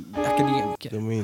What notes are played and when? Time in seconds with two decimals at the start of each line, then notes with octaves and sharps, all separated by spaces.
0.16 D4 G#4
0.37 D4